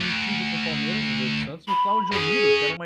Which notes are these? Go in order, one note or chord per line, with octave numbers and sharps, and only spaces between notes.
D2
B5
F#2 C#4 G#4